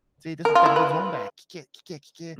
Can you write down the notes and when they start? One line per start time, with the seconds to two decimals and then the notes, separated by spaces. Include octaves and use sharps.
0.45 A#4
0.55 F4
0.66 E4
0.76 B4